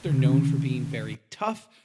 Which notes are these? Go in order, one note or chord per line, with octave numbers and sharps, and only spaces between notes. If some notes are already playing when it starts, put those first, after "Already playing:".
D3
C3
D#3
C#4
E3